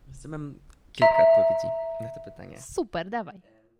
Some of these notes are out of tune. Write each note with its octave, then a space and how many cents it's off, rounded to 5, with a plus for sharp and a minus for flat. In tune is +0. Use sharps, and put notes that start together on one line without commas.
E5 +0 A#5 +0